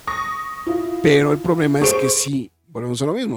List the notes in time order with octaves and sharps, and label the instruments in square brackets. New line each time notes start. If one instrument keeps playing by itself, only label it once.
[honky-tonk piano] C#6 D#6 A#6
E4 F4
[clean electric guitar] G#4 A4 C5 [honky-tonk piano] C#6 D7